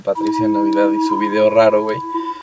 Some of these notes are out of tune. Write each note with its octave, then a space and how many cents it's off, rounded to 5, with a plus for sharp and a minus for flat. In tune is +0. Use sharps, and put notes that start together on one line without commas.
E4 -40
E4 +10